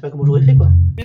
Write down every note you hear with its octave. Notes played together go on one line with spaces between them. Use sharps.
D3
C3
C3
F2